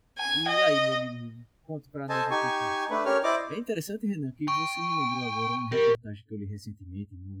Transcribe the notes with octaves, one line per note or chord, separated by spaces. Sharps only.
G#5
D#5
A4 C5 D#5 G#5 A5
D#4 G4 G#5 C#6
A3 D4 B4
C#4 G4 A#4 C#5 F6
E4 C5 D5 D#5 D6
G5 C#6
G3 G4 A#4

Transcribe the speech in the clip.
E aí, meu amigo Rive, conte para nós um pouco mais. É interessante, Renan, que você me lembrou agora uma reportagem que eu li recentemente no